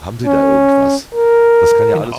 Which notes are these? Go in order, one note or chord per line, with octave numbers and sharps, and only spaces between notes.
C#4
A#4